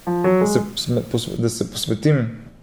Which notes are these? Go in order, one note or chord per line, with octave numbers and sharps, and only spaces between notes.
F3
F#3
G#3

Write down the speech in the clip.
се, да се посветим